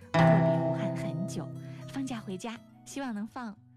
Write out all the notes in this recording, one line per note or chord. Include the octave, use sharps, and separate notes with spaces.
C3 E3